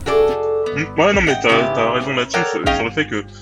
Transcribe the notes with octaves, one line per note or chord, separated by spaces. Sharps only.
F#4 G#4 A4 D5
B3
D#5 F#5 G5
G#2 C#3 B3 E4 G4
A4 A#4 C#5 D5 F#5 G5
C#4 D#4 G#4 D#5 F5 G5